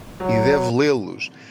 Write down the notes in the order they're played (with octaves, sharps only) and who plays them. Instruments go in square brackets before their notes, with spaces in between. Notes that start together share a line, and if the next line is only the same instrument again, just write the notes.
[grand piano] F#3